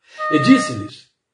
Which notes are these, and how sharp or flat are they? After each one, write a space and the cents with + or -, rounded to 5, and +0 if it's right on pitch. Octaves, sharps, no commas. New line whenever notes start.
D#5 -20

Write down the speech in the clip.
E disse-lhes: